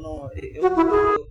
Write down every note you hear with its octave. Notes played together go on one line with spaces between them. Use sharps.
F#4
E4
G#4